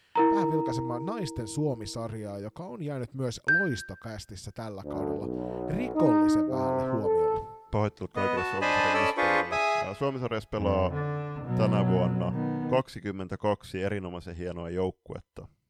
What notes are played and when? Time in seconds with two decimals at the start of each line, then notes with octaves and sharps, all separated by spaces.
0.15 E4 A#4 A#5
3.48 G6
4.84 D2
5.21 B1
5.95 D#4
6.48 C3
7.04 A4
8.16 B3 D#5
8.37 F#4 A5
8.61 D4 C5 D#5 G#5 A5 B5
8.94 C#4 A4 D5 D#5 B5 E6
9.17 D4 F4 G#4 B4 C5 C#6
9.52 G#4 E5 G#5 D#6
10.58 F2
10.93 D3 D4
11.44 B2 F#3
12.30 D#3 B3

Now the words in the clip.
vähän vilkaisemaan naisten Suomi-sarjaa, joka on jäänyt myös loistokästissä tällä kaudella rikollisen vähälle huomiolle. Pahoittelut kaikille Suomisarjan ystäville. Suomisarjassa pelaa tänä vuonna 22 erinomaisen hienoa joukkuetta.